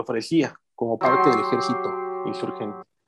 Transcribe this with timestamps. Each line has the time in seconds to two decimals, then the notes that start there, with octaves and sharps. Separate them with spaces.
1.01 F#3 G4 C6